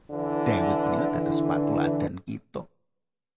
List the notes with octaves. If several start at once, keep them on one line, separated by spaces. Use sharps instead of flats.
D3 E3
D3 E3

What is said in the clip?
Daud menika dados patuladan kita.